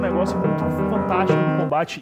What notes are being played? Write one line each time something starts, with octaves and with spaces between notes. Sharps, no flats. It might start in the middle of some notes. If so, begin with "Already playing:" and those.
Already playing: E2
G3
F#1
D#3
E2
G3
F#1
F#3
D#3
C4